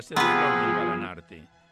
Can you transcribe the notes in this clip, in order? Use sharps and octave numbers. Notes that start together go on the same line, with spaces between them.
C3 F3 B3 G#4 B4